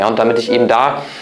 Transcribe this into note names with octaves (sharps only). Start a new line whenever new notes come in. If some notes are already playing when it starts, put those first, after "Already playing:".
A#4
B4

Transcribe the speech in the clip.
Ja, und damit ich eben da